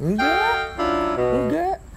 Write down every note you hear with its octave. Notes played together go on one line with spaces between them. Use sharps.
F#4 A4 D#5 F5 G5
F#3 C#4 D4 E4 F4
B2